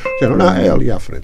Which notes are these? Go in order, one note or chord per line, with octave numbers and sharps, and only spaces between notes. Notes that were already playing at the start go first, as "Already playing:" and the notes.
C5
F#2